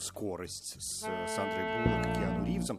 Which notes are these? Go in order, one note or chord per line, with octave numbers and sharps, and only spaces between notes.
A3
A#1 A#2